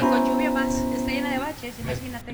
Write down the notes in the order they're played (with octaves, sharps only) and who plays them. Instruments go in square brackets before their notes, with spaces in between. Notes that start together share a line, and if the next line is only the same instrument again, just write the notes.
[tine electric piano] B3 C#4 E4 F#4 C5 A#5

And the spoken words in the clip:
Sí, con lluvia más, está llena de baches, imagínate.